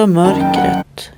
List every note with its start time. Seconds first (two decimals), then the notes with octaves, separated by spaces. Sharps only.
0.24 F#1 F#2 D#3 A5
0.40 G5
0.56 F#5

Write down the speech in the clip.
av mörkret